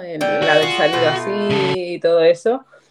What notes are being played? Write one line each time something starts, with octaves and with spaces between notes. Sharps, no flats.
D3 G5
F#4
F4 G#4
B2 A3 F4
C#3 A4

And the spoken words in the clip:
el haber salido así y todo eso.